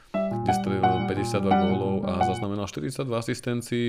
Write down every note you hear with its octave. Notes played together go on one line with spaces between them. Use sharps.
G3 E5
A#2
G3 F#5
A#2
A#2 F#5
G3
A#2
G3
G3 F#5
A#2
G3
G3
A#2 F#5